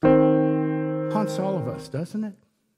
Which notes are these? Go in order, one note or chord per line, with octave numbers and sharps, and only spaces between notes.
D#3 C4